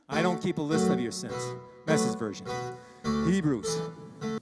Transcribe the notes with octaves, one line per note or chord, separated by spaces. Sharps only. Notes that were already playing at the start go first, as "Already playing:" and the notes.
D3 A3 F#4 A4
F#2 F#3 A3 F#4
B2 B3 E4
F#3 A3 D4 B4
B2 B3 F#4 B4
D2 D3 A3 F#4 D5
E3 D4 A4
D3 A3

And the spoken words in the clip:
I don't keep a list of your sins. Message version. Hebrews